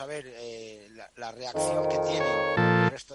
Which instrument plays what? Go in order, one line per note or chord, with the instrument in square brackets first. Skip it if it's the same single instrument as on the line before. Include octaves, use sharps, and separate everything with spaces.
[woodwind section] F2 D#3
[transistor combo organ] C#5
A#2 F3 A4